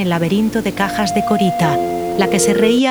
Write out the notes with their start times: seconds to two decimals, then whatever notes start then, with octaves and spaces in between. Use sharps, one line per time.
0.14 G1
0.80 F5
1.59 F2
2.23 A#4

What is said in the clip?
el laberinto de cajas de Corita, la que se reía